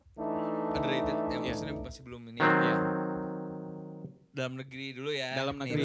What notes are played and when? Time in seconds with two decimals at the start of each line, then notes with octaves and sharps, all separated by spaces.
0.19 E3 A3 D4 D#4
2.40 D#3 F#3 C4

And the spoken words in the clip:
Underrated yang Iya. maksudnya masih belum ini ya Iya. dalam negeri dulu ya Dalam Nih, negeri.